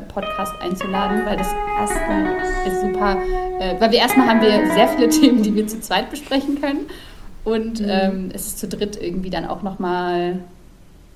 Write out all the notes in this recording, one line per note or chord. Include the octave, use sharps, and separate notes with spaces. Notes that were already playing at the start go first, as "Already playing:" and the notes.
D#5
C#5
G#4
F#4
G#4
G#4
F#4
E4
D#4
F#4
F#4
F#4
G#4
F#4
E4
B3
D#4
E4
C#4
D#4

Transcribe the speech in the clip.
Podcast einzuladen, weil das erstmal nicht ist super. Äh, weil wir erstmal haben wir sehr viele Themen, die wir zu zweit besprechen können. Und mhm. ähm, es ist zu dritt irgendwie dann auch nochmal